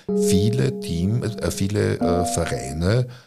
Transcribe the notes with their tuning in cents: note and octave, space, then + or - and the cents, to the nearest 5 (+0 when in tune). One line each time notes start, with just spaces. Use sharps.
G3 -20 G#4 +0 F5 -45
B3 -10 D5 +0 F5 +0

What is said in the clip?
viele Team, äh, viele äh, Vereine